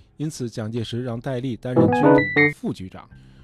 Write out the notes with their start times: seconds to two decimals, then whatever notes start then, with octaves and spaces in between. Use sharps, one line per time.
1.76 G#2 B2 E3
1.88 B3 G#5
2.03 C#3 D4 D#4 B4
2.18 B6
2.36 D3 A#6 C7 C#7